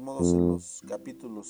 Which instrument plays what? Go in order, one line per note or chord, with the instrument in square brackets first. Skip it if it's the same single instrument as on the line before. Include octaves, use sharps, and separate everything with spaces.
[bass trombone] F2